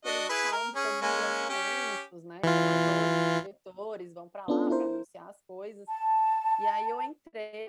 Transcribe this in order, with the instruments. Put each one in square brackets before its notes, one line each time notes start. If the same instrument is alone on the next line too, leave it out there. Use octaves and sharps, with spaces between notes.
[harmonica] D4 F#4 D#5
E4 G#4 B4
A#4
C#4 G#4
G#3 A#3 C#4
C#4 G4
[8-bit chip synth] E3 F4
[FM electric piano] B3 C#4 D4 F4 A4
E4 A#4 C5
[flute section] A5